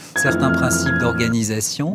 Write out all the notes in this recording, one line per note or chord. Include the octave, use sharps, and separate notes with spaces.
G#6
F2 E3 A3 C4 F6
F6
F6
G#6
F6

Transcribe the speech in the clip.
certains principes d'organisation.